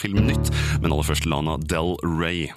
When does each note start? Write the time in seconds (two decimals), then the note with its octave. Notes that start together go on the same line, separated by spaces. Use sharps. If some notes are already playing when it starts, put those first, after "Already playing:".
0.17 D2 A2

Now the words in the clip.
Filmnytt, men aller først Lana Del Rey.